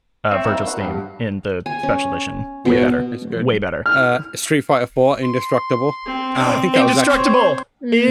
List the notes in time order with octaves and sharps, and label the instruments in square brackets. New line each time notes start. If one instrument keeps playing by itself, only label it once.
[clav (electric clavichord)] C4 C#5 E5
[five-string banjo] D#3 A#3 E4
F#4
[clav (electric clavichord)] G2
[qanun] G#5
C#4
B2
[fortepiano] F6
[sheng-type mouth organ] C6
[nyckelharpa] C4
[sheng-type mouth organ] G5 D6
C5 C#5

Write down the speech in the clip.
uh, Virgil's theme in the special edition way Yeah, better, it's good. way better. uh, Street Fighter Four, Indestructible. Uh, I think that was actually, Indestructible, Mm.